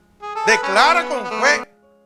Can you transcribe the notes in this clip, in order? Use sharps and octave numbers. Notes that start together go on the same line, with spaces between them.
G#4
A4
B4
C#4
B3
B3
A3
B3